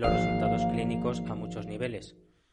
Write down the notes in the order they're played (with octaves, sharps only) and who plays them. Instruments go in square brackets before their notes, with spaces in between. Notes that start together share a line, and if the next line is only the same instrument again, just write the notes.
[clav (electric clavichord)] G#1 [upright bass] E3 F3 [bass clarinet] A#3 [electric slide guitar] F5